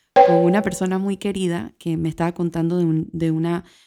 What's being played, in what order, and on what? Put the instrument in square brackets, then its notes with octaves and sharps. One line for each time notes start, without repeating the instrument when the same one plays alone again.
[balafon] B4 C#5 G5